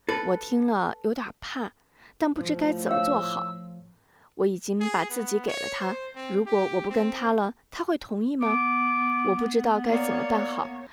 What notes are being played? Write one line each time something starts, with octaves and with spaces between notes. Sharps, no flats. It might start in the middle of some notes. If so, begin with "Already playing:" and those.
A4 B4
A2 F3
C#5 F5 E6
G#4
B3
C#5
C5
C4
G4
C4
B3 D6
A#3 C#5 D5